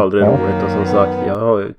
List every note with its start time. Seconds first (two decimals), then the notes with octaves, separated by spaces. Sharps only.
0.23 F#2 D#3 A#3
0.86 B3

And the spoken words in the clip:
aldrig ja. roligt och som sagt jag